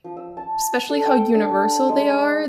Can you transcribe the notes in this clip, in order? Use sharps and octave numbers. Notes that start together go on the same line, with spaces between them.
F3
E6
A5
A4
G5
D4
G#3